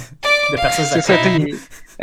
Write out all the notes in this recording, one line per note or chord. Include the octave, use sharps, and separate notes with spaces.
D5 D6
F5
D#4 E4